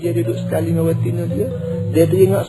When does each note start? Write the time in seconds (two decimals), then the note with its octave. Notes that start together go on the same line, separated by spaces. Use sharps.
0.04 A#2 C#5
0.25 F3 C#5
0.46 G#2
0.66 E3
0.88 A#2
1.09 F3
1.30 F#2 C5
1.51 D3 F3 B4
1.73 G#2
1.94 D#3
2.14 A#2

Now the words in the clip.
dia duduk sekali dengan betina dia, dia teringat